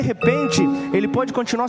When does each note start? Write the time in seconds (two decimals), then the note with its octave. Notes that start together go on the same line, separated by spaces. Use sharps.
0.21 E3 A#4 D#6 E7
0.58 C#4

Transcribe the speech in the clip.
repente, ele pode continuar